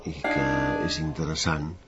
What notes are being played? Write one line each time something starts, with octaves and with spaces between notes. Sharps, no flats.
D4 D#4 G#4 F5